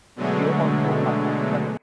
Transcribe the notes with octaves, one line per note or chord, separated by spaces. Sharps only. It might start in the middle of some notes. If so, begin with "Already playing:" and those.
B2 D3 F#3 G#3 A3